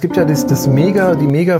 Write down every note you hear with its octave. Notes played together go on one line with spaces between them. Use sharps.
D4
D3 B3 C#4
D#2 C4 D4
F3 C4 D4
G#3 C#4 D#4
D3
D#2
C3 D#4 F4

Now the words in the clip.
gibt ja das, das mega, die mega